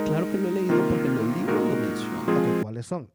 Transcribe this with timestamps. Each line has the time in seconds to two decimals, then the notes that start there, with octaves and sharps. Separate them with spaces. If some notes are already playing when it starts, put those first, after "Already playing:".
Already playing: G#3 D#4 A#4
0.69 C3 D#3 A#3 F4 A#4
1.48 A#2 G#3 D#4 F#4 A#4
2.28 F3 G#3 C4 F4 G#4